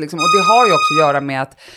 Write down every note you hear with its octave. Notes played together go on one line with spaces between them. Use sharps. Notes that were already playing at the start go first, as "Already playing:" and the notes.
D#6